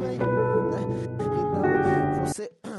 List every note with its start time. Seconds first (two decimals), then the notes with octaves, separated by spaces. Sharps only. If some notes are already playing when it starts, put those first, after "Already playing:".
Already playing: C2 B2 F#3
0.21 C2 B2 F#3 B4
0.37 A4
0.54 C2 B2 F#3 A4
0.86 C2 B2 F#3
1.19 F#1 F#2 D3 G#4
1.52 F#1 F#2 D3 G4
1.63 F#4
1.75 G4
1.85 F#1 F#2 D3 F#4